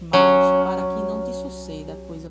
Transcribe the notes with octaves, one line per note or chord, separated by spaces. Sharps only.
F#3 C#4